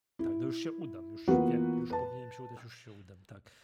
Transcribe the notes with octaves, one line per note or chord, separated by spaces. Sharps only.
E4
E3 A#3 B3 F4 F#4 B4
B4 A5